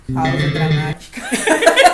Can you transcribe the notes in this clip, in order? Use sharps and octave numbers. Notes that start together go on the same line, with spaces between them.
C3
C#3
D3
D#3
D3